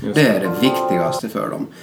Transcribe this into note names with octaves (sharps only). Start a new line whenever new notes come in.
B2 D5 F#5
D3 F4
F3 C4